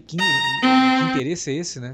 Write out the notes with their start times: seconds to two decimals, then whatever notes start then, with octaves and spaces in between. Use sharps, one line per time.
0.19 A#5
0.62 C4